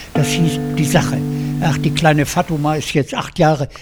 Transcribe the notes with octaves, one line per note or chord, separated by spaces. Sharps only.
D3 B3 A4 F5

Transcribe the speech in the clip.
Das hieß die Sache. Ach, die kleine Fatuma ist jetzt acht Jahre.